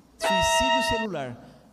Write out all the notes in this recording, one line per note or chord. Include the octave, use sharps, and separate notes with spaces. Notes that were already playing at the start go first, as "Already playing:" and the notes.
E5 A#5